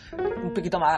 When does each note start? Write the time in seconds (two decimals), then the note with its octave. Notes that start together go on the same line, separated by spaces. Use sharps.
0.13 E4
0.19 F#4
0.25 G#4
0.31 A#4
0.37 A#3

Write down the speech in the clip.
un poquito más